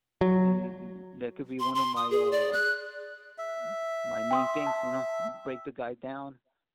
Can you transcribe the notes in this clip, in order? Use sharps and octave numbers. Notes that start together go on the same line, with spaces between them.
F#3
C6
C6
D#6
G#4
D5
F#6
E5
G5 C6 D#6
A5